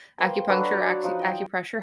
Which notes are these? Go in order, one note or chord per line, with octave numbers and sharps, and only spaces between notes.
A#3 B4 C5 G5
F#3 D4 A4 B4
F#5 A#5 C6 D6
A5 B5
F3 D#4
D#5 G5